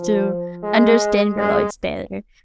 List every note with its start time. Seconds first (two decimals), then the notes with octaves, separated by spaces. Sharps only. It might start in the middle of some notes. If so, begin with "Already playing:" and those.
Already playing: F3
0.63 G#3
1.37 G#3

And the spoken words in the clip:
to understand Beloit better.